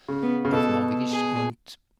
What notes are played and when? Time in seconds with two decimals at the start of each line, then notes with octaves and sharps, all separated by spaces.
0.08 C#3
0.22 B3
0.45 C#3
0.52 B2 A4
1.12 G#4